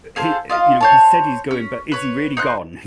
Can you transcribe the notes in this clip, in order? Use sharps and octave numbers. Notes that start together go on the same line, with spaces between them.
F4 G#4 A4 C5
F4 D#5 F5
C5 C#5 A5
C#4
B4 C#5
D#4 C5 F#6